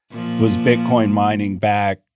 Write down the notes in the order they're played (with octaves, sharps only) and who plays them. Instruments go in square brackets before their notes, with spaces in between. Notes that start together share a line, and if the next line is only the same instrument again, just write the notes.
[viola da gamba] A#2 F3